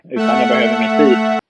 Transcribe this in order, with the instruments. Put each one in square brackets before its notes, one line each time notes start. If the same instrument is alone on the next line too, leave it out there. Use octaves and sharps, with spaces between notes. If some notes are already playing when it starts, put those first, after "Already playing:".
[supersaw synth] A3 E5 F#5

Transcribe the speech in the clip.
utan jag behöver mer tid.